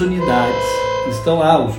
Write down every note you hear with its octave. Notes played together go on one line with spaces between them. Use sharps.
B4 C5